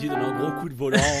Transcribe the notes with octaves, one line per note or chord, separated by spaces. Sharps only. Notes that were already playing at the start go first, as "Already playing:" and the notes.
Already playing: A3
F#4
D3 G4
C4